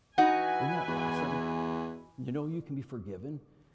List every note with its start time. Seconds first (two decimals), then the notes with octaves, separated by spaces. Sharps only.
0.18 E3 D#4 F#4 B4 F#5 G#5
0.88 E2